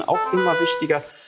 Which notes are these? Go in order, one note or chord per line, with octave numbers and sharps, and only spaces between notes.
A4
C4
B4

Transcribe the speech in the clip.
Auch immer wichtiger.